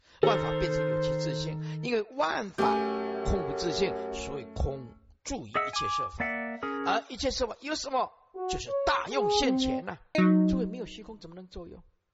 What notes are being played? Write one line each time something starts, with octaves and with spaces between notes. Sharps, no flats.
D#3 A4 A#4 C5
F#2 A3 C#4 G4 G#5 G6
G#4 D#5 E5 F#5 E6
G#5 D6
A#3 D5 E5 F#5
C#4 G#4 A#4
F#4
C#5
G#4
C4
F#3 D#4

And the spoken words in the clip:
万法变成有其自性。因为万法空无自性，所以空。注意一切设法，而一切设法有什么？就是大用现前呐！诸位没有虚空怎么能作用？